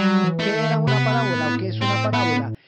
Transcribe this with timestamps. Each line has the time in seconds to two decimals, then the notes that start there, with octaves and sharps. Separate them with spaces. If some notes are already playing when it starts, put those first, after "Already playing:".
Already playing: F#3 G3
0.24 E3
0.39 A3
0.56 D#3
0.87 C3 B3
1.34 A2
1.81 C4
2.13 B3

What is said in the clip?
¿Qué era una parábola o qué es una parábola?